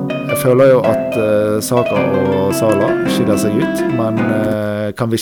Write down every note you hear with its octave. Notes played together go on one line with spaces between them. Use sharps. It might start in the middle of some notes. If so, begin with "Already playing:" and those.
Already playing: D2 C#3 F#3 B3
D#5
D5
E2 B2 G#3 C4 E5
D#5
E5
D#5
E2 C#3 F#3 C4 D5
C5
A#4
A4
E4
E4
E4
F4
F#2 D#3 G3 C4 E4
E4
E4
F4
E4
F2 C3 F3 G#3 B3 D#4